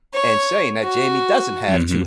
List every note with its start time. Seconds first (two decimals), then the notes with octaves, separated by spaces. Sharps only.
0.14 C#5
0.84 F#4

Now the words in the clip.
and saying that Jaime doesn't have two Mhm.